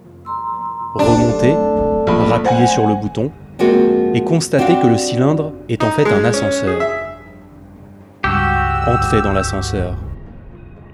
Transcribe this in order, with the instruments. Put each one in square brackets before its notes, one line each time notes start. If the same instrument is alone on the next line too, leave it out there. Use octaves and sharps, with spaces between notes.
[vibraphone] A#5 C6 E6
[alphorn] C3 [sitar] D4
[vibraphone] F#3 A3 C4 [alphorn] A4
[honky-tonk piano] A#1 B5
C5 F#5 G#5
[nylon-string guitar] F3 G#3 A#3 C4 F#4
C4 D4 F#4 G4 F5 G5
[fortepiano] D#4
G#3
C#4
G#4
E5
[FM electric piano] C#2 G2 [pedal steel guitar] F#4 G4 [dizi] E6